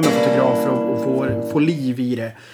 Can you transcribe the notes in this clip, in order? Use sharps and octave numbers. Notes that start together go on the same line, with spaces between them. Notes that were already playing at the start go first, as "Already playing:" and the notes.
E3 G3 A#3 C#4 D4 E4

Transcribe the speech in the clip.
med fotografer och, och få, få liv i det.